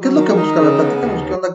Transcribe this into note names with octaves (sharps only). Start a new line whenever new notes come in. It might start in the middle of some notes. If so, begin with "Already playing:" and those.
Already playing: F#3
D#3
D#4
C#3
B3
D#2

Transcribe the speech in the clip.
¿Qué es lo que busca? A ver, platícanos, ¿qué onda